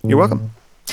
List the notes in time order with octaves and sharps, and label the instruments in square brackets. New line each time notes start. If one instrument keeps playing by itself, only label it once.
[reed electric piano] A2